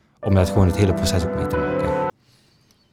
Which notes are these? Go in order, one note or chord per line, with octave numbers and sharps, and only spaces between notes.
B3 D5
G2
G2
E3
G3 E5
B3
F#2
D3
F#3 B4
C4
A4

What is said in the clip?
Om dat gewoon het hele proces ook mee te maken.